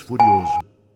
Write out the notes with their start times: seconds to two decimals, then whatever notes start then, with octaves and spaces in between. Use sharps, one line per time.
0.20 G#5